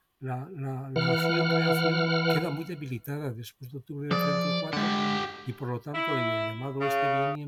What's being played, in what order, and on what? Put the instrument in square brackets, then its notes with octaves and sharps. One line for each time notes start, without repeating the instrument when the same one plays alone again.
[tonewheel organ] E3 F#5 F6
[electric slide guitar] F3 G#4 [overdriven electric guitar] D5
[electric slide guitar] D3 G#3 [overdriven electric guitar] G4 F#5
[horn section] E4
C#3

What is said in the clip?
la, la, acción-reacción queda muy debilitada después de octubre del 34 y por lo tanto en el llamado este bienio